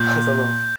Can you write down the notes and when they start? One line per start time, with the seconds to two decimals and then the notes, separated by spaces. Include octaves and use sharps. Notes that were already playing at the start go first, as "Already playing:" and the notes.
Already playing: A#2 G6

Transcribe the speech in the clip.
その、